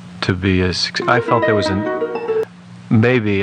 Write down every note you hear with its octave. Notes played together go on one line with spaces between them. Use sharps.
F4
A#4
E4
D#5
D#4
F#4
A#4
A5
A4